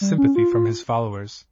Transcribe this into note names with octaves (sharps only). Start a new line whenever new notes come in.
G3
C#4
F4
F4